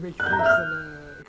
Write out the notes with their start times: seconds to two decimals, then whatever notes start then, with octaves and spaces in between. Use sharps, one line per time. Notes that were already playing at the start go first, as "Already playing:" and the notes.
0.20 F#6
0.26 G6
0.33 A#5
0.39 E5
0.46 F6